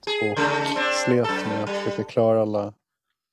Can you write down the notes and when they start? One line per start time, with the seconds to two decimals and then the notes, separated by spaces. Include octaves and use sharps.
0.07 G#4
0.37 C#3 A3
0.76 C4 D4
1.24 F#2 A4
1.67 G3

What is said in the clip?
och slet med att försöka klara alla